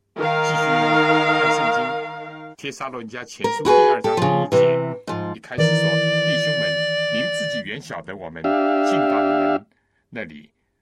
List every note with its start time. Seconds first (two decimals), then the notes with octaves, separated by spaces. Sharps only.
0.17 D#3 A#4 F5
3.44 A#4
3.65 E4 F#4 G#4 B4
4.04 G4 A4
4.17 C#3 F3
4.52 C3 E3
5.07 G#2 F3
5.58 D#3 E3 A#4 D5
8.44 D4 G4 E5 F5